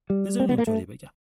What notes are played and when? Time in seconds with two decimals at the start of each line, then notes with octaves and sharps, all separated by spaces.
0.10 G3
0.40 C4
0.49 B3
0.58 A#3
0.67 A3